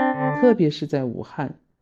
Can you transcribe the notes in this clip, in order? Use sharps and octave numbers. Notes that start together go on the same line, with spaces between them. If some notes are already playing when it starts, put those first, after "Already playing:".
Already playing: C4 D4
D3